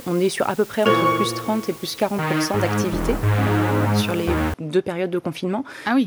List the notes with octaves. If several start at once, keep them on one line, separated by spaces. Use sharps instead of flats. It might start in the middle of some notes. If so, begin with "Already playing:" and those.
A#2 E3 A4 C5 C#6
D#3
G#2
E1
G#2
D#2